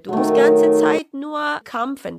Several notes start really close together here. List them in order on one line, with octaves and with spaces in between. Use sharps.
F#3 A3 D#3